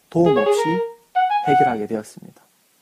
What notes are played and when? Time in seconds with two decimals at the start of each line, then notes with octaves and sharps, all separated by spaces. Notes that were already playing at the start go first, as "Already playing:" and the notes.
0.26 G#4
0.36 C#5
0.46 G#4
0.56 A#4
1.16 F#5
1.31 G#5
1.46 F#5